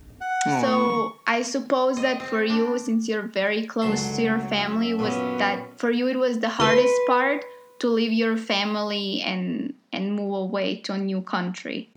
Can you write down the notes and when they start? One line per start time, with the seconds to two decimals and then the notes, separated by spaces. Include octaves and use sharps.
0.21 F#5
0.63 C#6
1.97 D#5
2.20 C4
2.50 D4
3.82 C#2 F#2 D3 F#3 A5 C6
4.56 F#2 E5
4.99 A#2 B3 C#4
6.60 B4 C6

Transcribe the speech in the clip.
So I suppose that for you, since you're very close to your family, was that for you it was the hardest part to leave your family and and move away to a new country.